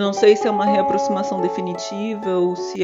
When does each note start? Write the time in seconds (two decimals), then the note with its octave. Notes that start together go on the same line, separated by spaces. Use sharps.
0.05 G3
0.17 G5
0.41 G#4
0.67 C#4
0.91 E6
1.12 F#5
1.38 A4
1.75 E5
2.23 A5
2.58 F#4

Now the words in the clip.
não sei se é uma reaproximação definitiva ou se